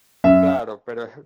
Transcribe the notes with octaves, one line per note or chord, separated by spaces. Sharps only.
F#2 E5